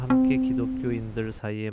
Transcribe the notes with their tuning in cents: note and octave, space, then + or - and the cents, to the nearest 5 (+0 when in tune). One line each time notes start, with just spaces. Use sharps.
C4 -15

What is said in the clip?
함께 기독교인들 사이에